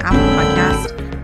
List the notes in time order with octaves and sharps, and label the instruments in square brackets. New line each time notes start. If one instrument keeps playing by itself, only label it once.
[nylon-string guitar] G#2 F#3 [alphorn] D3 [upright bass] C4 D4 [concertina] G5 B5 E6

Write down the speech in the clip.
Apple Podcast.